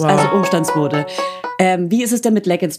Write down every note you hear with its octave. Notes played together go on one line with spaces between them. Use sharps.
F#3 C#4 A4
C#5
B4
A4
C#5
B4